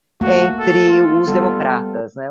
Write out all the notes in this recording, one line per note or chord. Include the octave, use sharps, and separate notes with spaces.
A3 A#3 F#4
A4
F4
G3 B3 A4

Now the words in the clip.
entre os democratas, né?